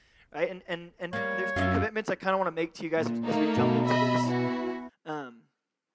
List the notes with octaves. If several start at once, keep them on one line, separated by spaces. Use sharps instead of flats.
G3 A#3 C#5
F#2 F4 D#5 E5
A#2
A3 A#3 D#4
B2
D#5 E5 B5
E3 E4 F#4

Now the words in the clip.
right? And and and there's two commitments I kind of want to make to you guys as we jump into this. Um,